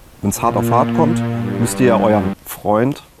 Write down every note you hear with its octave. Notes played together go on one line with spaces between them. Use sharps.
A#2
G2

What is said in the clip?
wenn es hart auf hart kommt, müsst ihr ja euren Freund